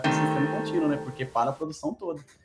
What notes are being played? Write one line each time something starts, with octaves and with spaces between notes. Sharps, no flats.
D#3 G3 A3 C4